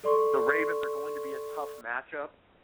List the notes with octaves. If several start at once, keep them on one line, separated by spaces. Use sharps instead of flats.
A4 D5 C6 C#6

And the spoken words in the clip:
the Ravens are going to be a tough matchup.